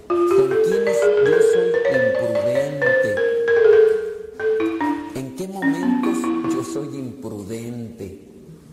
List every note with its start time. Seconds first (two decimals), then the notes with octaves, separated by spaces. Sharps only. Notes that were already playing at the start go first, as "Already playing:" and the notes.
0.10 F4
0.31 G4
0.51 A4
0.72 A#4
0.87 D5
1.02 G#4
1.17 G#4
1.26 A#4
1.33 A4
1.53 A#4
1.74 B4
1.85 C#5
1.94 C5
2.15 D5
2.35 D5
2.55 C#5
2.82 B4
2.86 C5
3.17 A#4
3.48 A#4
3.56 A4
3.65 G#4
3.73 A4
4.40 A4
4.60 E4
4.81 D4
5.62 C#4
5.83 B3
6.03 E4
6.24 E4
6.44 E4